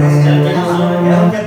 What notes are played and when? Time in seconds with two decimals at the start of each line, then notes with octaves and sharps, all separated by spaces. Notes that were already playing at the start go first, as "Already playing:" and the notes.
Already playing: D3
0.56 F3